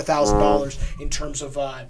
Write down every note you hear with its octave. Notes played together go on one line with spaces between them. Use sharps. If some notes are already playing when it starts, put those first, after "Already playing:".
G#2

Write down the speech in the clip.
thousand dollars in terms of uh,